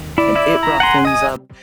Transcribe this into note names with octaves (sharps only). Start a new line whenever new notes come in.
E4 D5
E4 E5
A#5
F#5 G#5 C6
D#5 G#5 D#6